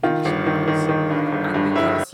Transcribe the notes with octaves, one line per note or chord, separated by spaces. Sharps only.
D#3 F4
G1
D#3
D#3
D#3
G2
G1
G2
G1 E4